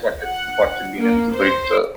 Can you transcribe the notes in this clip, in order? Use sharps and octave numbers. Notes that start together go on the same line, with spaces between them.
F#5
A#3
C5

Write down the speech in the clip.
foarte, foarte bine întipărită